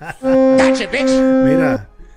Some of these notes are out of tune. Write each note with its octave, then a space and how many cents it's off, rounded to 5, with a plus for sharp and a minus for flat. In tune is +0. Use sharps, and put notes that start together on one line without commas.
C4 +10
C4 +5